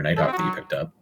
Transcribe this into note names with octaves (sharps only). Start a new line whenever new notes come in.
A4
G#3
C4
F#4
F#3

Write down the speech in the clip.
nighthawk that you picked up.